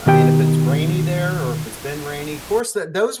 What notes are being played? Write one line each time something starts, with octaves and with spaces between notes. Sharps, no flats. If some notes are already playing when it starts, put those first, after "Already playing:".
B2 D#3 G4 G5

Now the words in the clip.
I mean, if it's rainy there or if it's been rainy, of course that those